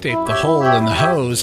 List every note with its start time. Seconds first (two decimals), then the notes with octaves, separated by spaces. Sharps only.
0.08 E4
0.25 G4 C#5 E5 G5
0.42 E4
0.60 G4 C#5 E5 G5
0.77 E4
0.94 G4 C#5 E5 G5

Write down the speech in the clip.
taped the hole in the hose